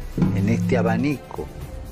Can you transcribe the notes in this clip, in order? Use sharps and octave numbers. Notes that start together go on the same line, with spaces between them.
G#2 F3